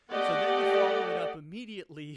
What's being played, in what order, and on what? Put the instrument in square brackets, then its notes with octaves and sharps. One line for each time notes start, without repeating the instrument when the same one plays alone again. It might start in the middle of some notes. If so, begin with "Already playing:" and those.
[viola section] A3 G4 D5 D#5 F#5